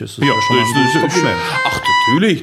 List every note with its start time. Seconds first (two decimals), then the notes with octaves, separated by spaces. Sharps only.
0.21 B5
0.73 A5
1.11 A#4
1.54 C5
1.84 B5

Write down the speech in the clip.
ist, ist ja, schon mal ein das- das- Kompliment. Ach, natürlich,